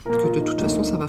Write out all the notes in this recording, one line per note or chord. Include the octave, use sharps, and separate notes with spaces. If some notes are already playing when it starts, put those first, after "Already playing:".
A#2 F3 A#3 A#4
F4
D#4
D2 D3 F#3 A#3 D#4